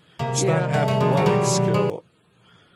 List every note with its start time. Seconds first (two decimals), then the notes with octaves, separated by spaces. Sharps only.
0.19 C3 A#3
0.47 D#3 G3
0.73 C3 A3
0.88 A3
1.00 F3 G#3 A#3 D4
1.17 F#3
1.26 B2 G3
1.53 F#3 A3
1.74 G#3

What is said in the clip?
It's Yeah. not athletic skill.